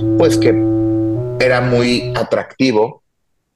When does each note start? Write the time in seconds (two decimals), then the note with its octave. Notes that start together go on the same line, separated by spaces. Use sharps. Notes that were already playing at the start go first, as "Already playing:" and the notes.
Already playing: A2
1.15 B2
1.95 B2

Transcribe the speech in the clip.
pues que era muy atractivo